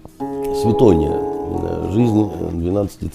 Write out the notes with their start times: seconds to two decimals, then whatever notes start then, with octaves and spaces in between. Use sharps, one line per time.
0.20 C#3
0.65 E3
1.09 D3
1.54 F#3
1.99 E3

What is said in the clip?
Светония э, «Жизнь 12